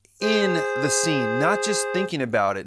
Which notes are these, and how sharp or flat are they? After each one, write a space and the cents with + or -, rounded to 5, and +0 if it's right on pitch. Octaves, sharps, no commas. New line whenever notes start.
G#4 -10 C5 +0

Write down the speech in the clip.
in the scene, not just thinking about it.